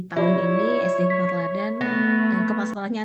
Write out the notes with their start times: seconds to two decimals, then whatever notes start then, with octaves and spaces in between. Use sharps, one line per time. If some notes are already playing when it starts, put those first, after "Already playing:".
0.16 E4 F4 G4 C#5 D5
1.10 B6
1.81 A3 B3 A#6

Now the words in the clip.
tahun ini SD Hikmah Teladan uh, kepala sekolahnya